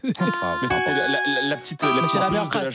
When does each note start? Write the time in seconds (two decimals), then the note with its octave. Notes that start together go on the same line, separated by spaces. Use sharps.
0.20 F4
0.70 F#4 G#5
1.82 E4 G4 D#6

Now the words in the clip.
Enfin, Mais c'était la, la- la petite, la Mais petite c'est la news meilleure de la phrase.